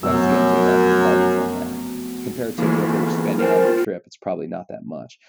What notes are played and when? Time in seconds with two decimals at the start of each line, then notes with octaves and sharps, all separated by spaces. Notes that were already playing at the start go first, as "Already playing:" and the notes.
0.03 F1 F#2 B2 E6
2.58 E3 A#3 E4 F4 G#4 A4
3.39 A#4 C5 G5
3.65 F4